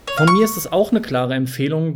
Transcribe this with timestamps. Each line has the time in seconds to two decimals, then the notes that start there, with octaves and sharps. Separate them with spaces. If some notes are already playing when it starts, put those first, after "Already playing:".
0.07 C#5
0.17 F5
0.27 C#6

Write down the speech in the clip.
Von mir ist es auch eine klare Empfehlung.